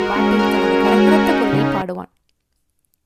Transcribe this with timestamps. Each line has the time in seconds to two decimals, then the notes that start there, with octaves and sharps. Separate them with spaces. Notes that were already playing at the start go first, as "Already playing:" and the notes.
Already playing: G#3 F#4 A#4
0.16 C#4
0.39 A#4
0.62 G#3
0.85 F#4
1.07 C#4
1.29 D#4
1.53 C#3